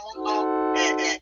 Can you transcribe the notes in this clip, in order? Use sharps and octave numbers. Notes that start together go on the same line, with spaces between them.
D#4 F#4 A4 C5 F#5